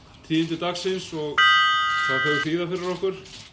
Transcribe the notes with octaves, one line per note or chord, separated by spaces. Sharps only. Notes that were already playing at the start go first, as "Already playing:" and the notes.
D#6 F6 G6 B6 F#7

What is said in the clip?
tíundu dagsins og hvað þau þýða fyrir okkur.